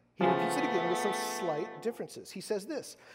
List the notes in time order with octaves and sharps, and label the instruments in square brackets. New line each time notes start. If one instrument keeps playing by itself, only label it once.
[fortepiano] C#3 E3 F3 [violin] A3 B3